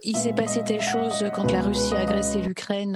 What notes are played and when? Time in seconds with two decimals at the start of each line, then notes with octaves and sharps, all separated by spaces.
0.14 A#2 G#3 B3 E5
0.46 D#5
0.79 E5
0.87 F#5
0.96 E5
1.11 D#5
1.43 C#2 B2 G#3 B3 B4
1.75 B4
1.92 D#5
2.08 D#5